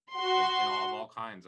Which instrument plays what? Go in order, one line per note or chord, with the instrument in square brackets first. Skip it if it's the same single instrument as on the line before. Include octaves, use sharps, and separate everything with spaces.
[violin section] F#4 C6